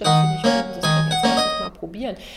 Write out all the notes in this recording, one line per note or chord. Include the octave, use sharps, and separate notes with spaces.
D#3 F#5
A#3 C#4
D#3 G#5
F#5
A#3 C#4
D#5